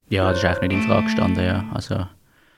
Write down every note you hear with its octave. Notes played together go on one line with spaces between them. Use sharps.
E4 C5 C#5
A3 D7